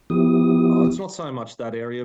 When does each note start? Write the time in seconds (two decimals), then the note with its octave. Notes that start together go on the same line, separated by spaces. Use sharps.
0.10 F3 B3 E4 G4 D#6